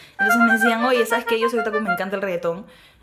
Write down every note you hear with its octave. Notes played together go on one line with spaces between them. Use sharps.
G5
F5
F5
G5
G5
F5
D5
D5
A#4
A#4
C5
F5
D5
F5